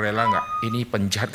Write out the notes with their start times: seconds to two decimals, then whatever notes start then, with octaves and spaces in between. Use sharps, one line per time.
0.16 E6
0.24 B5
0.32 D#6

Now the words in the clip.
rela nggak? Ini penjahat